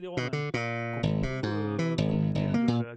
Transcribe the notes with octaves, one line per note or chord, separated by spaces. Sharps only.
B2
D3
A#2
G#1
C3
G#2
E3
G#1
G1
A#3
A#2